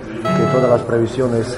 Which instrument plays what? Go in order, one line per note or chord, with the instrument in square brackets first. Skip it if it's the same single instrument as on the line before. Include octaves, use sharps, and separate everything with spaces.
[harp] D3 F#3 G#4 [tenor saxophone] E5
[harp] D4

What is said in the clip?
que todas las previsiones